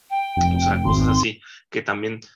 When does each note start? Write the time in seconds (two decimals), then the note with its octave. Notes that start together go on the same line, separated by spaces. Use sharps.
0.10 G5
0.37 F1 G5
0.84 G#1 C6